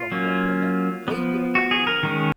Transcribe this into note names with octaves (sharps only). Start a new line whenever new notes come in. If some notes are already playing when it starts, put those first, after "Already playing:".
Already playing: F4
F#3 A#3 C#4
F3 B3
F#4
G#4
A#4
D#3 G#3 C#4